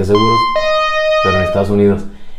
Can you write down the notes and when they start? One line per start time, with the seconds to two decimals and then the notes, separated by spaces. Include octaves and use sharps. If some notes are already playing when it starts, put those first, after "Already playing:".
0.15 C6
0.56 D#5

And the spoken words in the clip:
de seguros, pero en Estados Unidos,